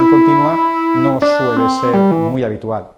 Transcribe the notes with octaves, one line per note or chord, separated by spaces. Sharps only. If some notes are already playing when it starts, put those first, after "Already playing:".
Already playing: E4
D4
C4
G3
E3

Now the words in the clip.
en continua, no suele ser muy habitual.